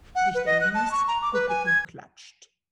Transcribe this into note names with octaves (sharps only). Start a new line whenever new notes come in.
F#5
B4
D#5
F#6
A5
C#6
A#5
D6
B4
G#5
G#6